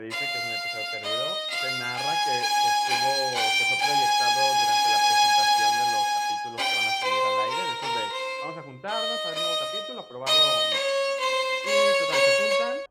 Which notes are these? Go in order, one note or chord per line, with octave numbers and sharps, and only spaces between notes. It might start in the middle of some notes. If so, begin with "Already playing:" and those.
F5
D#5
F5
G#5
G#5
G#5
G5
G#5
G5
C5
A#4
A#4
C5
D#5
D#5
D#5
C#5
C5
C#5
C#5